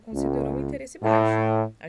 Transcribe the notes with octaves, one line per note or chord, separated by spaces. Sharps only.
C#2
A2